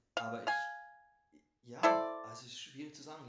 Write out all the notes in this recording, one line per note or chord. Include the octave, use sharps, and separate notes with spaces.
F5
F5 G#5
E4 A4 C5 D5